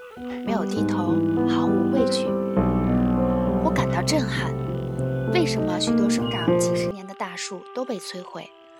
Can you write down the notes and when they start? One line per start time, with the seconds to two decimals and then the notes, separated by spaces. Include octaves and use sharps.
0.17 B3
0.47 G3
0.76 G#2
1.07 E3
1.37 B3
1.67 G3
1.97 C4
2.27 G3
2.57 B1
2.87 B2
3.17 C4
3.47 G3
3.78 C3
4.08 A3
4.37 C3
4.67 F3
4.98 C3
5.27 A3
5.58 D#4
5.87 A#3
6.18 A#2
6.48 F3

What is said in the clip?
没有低头，毫无畏惧。我感到震撼，为什么许多生长几十年的大树都被摧毁，